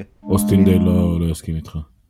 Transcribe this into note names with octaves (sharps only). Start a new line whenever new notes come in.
G#3 D4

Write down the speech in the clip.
אוסטין דיי לא, לא יסכים איתך.